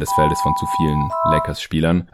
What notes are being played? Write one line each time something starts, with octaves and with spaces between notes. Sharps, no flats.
G5 B5
E5 B5 C6 E6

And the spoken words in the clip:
des Feldes von zu vielen Lakers-Spielern.